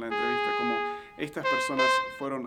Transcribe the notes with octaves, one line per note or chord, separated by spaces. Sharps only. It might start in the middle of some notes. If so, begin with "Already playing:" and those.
G#4
C5
C5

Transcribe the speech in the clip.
la entrevista como estas personas fueron